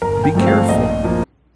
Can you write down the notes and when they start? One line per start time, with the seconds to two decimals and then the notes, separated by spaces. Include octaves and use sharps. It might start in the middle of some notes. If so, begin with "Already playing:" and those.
0.02 G1 A#4
0.24 G5
0.35 G2 F3 A3 C4
0.46 F5
0.69 A#1 D#5
1.03 A#2 F3 A#3